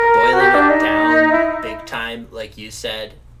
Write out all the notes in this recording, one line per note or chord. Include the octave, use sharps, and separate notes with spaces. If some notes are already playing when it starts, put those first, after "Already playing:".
Already playing: A#4
F#4
G4
D4
D#4
E4